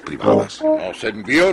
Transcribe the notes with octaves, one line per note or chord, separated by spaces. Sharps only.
G#2 D#3 G3 C4
D#4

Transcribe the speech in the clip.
privadas? Nos envió